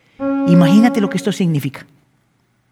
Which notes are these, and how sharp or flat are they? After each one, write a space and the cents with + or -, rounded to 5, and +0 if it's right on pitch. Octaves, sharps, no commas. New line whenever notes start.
C#4 -15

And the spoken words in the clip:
imagínate lo que esto significa.